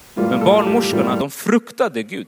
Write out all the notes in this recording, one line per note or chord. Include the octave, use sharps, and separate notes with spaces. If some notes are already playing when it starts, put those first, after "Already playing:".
A2 E3 G3 A#3 F4
A4
G4
A2 E3 G3 A#3 F4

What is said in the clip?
Men barnmorskorna de fruktade Gud.